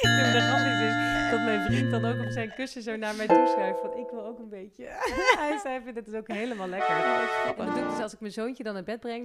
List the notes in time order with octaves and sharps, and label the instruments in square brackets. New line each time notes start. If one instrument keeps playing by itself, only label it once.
[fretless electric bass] A#2 [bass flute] D4 [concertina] F5 [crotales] G#6 A6 F#7
[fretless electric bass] A#2 [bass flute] C5
[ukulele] E4 B4 C5 A5
[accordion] F#4 A4 D#5 E5 F#5
F2 A#2 D4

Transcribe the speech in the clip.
ja, maar de grap is dus dat mijn vriend dan ook op zijn kussen zo naar mij toeschuift. Van, ik wil ook een beetje. Hij zei, vindt het is ook helemaal lekker. Oh, wat grappig. En dat doe ik dus als ik mijn zoontje dan naar bed breng.